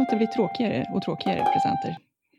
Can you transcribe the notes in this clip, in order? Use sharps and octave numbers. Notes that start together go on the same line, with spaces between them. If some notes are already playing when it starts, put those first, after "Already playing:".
Already playing: F5
G5
G5
G#5
G5